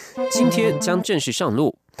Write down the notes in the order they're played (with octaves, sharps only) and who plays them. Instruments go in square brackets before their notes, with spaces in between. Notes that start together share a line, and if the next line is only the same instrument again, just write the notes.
[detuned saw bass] B3 [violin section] C5
[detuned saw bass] A3
E3
F3
E3
D3
A3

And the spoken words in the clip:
今天将正式上路。